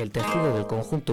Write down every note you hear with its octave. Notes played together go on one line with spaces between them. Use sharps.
G#3 A#3 D#4 C5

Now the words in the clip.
el tejido del conjunto